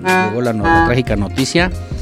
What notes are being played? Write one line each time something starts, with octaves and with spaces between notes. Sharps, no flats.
F#3
E3